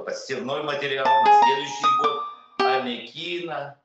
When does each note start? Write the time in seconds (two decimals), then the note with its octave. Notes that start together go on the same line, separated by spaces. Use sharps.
1.05 A5
1.26 G#4
1.42 A#5
1.83 D#6
2.04 D6
2.60 G4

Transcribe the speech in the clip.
подстевной материал на следующий год, а мекина,